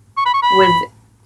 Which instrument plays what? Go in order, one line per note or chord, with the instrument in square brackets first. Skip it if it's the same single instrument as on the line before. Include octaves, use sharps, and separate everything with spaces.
[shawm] C#6
B5
C#6
B5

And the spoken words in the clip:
was,